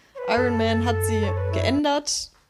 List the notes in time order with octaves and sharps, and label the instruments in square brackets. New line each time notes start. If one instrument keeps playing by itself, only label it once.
[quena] C#5
B4
[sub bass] F#2 [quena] A4
[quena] C#5
B4
E4